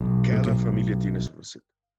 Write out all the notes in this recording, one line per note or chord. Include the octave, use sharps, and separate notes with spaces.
B1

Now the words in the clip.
Cada familia tiene su receta,